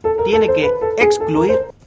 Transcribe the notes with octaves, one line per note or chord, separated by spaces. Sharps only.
A4
A#4
A4
C5
B4
A4
G#4
A4
A#4
C5